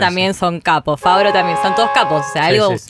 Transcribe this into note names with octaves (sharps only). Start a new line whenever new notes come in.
G#4 C5 C#5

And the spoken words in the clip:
también son capos. Fabro también. Son todos capos. O sea, Sí, algo sí, sí.